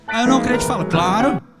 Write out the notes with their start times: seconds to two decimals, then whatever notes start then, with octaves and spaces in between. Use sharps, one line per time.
0.08 A5 F#6 A6 B6 D7
0.26 F3 G#3 A#3 B3 D#4 E4
0.51 D#1 A#4 B4
0.79 F#3 G#3
0.93 F1 A#1 F3 B3 F6 D#7
1.19 C4 C#4 G4 F#5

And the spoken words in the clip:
Aí o não crente fala: claro,